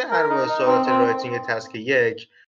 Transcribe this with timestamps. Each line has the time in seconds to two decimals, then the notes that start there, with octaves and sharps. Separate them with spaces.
0.11 A#4
0.30 D#4
0.48 D#4
0.67 C4
0.86 C4